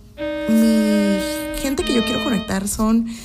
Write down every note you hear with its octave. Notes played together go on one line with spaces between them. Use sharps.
D#4 D5
A3 D#5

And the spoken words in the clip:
mi gente que yo quiero conectar son